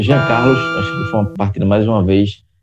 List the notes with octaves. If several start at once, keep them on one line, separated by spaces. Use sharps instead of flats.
E3 G5 D6 F6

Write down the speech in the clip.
Jean Carlos, acho que foi uma partida mais uma vez